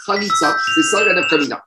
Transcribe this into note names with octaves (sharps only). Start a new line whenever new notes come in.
B6
E6
G6
F7
E7
F7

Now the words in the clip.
Khalitsa. C'est ça la Nafkamina.